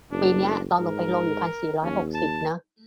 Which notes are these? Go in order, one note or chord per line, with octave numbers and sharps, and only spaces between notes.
F#1 D4
G#2 A#4
D#2 C#4
A5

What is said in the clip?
ปีนี้ตอนลงไปโลอยู่ 1,460 เนาะ